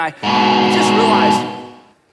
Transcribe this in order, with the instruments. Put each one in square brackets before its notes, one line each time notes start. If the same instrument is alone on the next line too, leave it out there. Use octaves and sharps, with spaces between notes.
[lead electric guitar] G#2 B2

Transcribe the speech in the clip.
I, I just realized